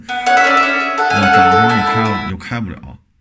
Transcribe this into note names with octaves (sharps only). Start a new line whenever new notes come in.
B3
C#4 F#5
E5
C#4 D5
E5
C#4
G#4
A4 F#5
G#5
C#4
F#5
A4
A4
E4 G#5
E4
E4